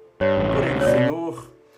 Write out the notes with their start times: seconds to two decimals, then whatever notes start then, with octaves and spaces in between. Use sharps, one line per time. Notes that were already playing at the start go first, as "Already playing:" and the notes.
0.21 G2 C#5
0.38 A1
0.54 C3
0.70 D2
0.81 C#5
0.86 B2 D5